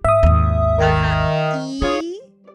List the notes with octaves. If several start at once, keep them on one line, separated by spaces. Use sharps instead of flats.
G#2 E5 D#6
G#1 D#2
D#3
E4 F4 G#4 C#5